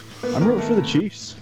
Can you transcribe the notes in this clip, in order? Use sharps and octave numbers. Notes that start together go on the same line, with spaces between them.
A#3 B3 B4
D#3 A#3 A#4
D#3 A3 A4
C3